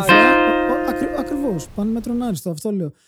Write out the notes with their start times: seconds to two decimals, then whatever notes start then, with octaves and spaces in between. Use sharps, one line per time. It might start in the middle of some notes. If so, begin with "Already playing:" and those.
0.09 D#4 F4 C5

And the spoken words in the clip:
άριστο. ο- ο- ακρι- ακριβώς, παν μέτρον άριστο, αυτό λέω.